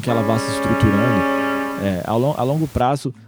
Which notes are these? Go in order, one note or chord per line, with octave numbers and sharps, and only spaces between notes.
G3 G#3 C#4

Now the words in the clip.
que ela vá se estruturando. É, a, long, a longo prazo,